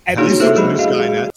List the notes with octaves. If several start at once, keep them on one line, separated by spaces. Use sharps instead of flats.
A#3 D4 D#4 F#4 G#4 C#5
E4 G4 A4 C5 E5
F#3 G#3 G4 G#4 D#5 B5
F#4 G#4 D#5 F5
G#4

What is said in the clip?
And this Hasbro is- is the new Skynet.